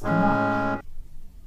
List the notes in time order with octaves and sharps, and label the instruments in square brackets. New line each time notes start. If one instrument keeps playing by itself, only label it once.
[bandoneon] A2 G#3 C#4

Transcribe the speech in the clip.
too much.